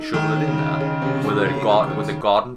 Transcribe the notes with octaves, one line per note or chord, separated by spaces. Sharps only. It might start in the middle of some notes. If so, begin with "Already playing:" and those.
Already playing: D#4 A4
D#3 G#4
C#4
C#3
G#3
C#3 G#3
C3 C#4
C3
C#3 C5
C#3 A3
G#4
D#3
C#5